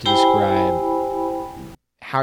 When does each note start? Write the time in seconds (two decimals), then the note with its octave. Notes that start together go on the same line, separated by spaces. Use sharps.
0.06 E4 G4 C5 G5 G#5 B5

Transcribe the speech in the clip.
to describe how